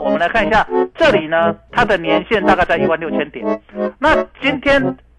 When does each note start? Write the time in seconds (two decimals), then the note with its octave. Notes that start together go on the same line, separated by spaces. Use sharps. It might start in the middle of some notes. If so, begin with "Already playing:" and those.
0.02 G#3 C#4 G#4 D#5
0.36 F#2 D#3 G#3 D#4
0.70 F#3 C4 F#4 A4
1.04 C#3 E3 G#3 D#4
1.38 G#2 E3 G#3
1.71 E2 C#3 E3 G#3
2.06 G#3 D#4 G#4 C#5
2.40 G#3 D#4 F#4 A4
2.73 E2 C#3 G#3 C#4 F#4
3.07 G#3 C4 E4
3.40 G#3 D#4 A4 C#5 E5
3.74 G#3 D#4 F#4 C5
4.08 A3 D#4 F#4 C#5 E5
4.41 F#2 E3 C4
4.75 C#3 F#3 C4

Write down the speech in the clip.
我们来看一下，这里呢，它的年限大概在一万六千点。那今天